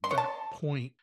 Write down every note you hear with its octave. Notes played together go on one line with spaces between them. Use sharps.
C6
C#5
A5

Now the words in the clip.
that point.